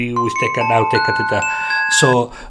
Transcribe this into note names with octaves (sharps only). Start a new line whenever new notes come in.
C6
C#7
A5
F#6
E7
G#6
G#6